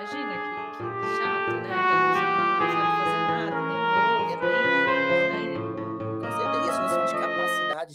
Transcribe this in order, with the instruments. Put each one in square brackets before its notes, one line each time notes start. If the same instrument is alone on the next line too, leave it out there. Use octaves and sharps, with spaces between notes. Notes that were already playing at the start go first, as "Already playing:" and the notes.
Already playing: [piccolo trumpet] G#4
[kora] D4
D4
A3
[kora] A#2 [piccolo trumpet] G4
[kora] A3
A3
A#2
[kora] G3 [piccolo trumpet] F#4
[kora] E3
[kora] F4 [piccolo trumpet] G4
[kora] F4
[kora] E3 [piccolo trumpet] G#4
[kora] A3
E3
E3
[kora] C#4 [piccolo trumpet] A#4
[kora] C#4
G#3
G#3
[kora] F3 [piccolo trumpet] B4
[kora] C#3
[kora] C#3 [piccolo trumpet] C5
[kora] F3
A3
A2
A2
A2
[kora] A#3 [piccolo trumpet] D#5
[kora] C#4
[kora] C#4 [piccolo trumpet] E5
[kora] F3
[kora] A3 [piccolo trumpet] D#5
[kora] F3